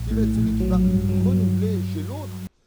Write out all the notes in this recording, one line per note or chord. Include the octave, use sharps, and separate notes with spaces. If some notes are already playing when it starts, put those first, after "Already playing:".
Already playing: A#1
A2
A#1
F#3
G2
F#3